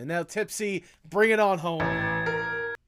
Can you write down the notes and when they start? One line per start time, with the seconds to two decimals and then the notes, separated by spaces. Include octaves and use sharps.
1.80 A1 G#6
2.26 A#4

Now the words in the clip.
And now, Tipsy, bring it on home.